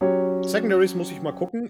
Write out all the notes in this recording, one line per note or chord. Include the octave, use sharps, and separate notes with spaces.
F#3 C#4 G4 C#5